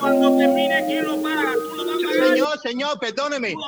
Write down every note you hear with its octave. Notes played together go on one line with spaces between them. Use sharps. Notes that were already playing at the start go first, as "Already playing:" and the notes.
A3 C4 F4 C#5 D#5 G5
C#5 F5 G5
D#4
A#4 D#6
F4 F#4
D#4 A4 B4 C5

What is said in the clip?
cuando termine, ¿quién lo paga? ¿Tú lo vas a pagar? Señor, señor, perdóneme.